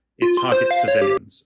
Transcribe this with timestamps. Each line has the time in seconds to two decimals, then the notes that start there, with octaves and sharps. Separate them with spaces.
0.22 F4
0.37 C6
0.52 C5
0.71 F5
0.88 C#5
1.01 G4